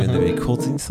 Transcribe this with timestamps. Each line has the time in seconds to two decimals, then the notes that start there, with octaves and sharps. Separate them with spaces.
0.15 C3 D#3 A#3 A4
0.58 C3 D#3 A#3 A#4